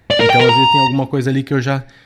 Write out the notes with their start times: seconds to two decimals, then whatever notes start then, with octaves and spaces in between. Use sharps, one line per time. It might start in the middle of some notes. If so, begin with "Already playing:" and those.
0.11 D5
0.20 A#4
0.30 G5
0.40 A#4
0.49 A#5